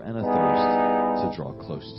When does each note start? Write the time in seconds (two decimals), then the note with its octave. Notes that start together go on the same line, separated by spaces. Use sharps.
0.20 G3 B3 D#4 E4 G#4